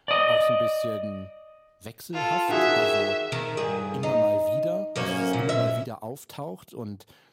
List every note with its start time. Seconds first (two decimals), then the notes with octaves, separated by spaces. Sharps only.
0.08 D5 D#5
2.13 F4 A4
2.49 D#3 F#4 G#4 E5
3.32 D#3
3.57 G2 G#4
4.03 D#4
4.96 F#2 A#3 C#4
5.33 A#2
5.49 E5